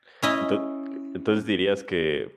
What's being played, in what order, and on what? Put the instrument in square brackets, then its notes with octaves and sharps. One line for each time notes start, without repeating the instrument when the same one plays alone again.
[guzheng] C#4 E4 D#5